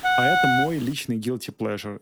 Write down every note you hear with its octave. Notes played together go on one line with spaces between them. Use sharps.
F#5